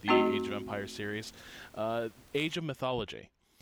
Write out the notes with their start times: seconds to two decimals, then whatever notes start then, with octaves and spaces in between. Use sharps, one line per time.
0.08 A3 C4 D#4 F#4 D#5